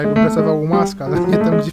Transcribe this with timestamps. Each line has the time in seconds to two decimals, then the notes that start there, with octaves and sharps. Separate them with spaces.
0.04 G#3
0.16 A3
0.27 A3
0.39 G#3
0.73 G3
1.06 F#3
1.15 F3
1.24 F#3
1.33 G#3
1.41 A3
1.52 G#3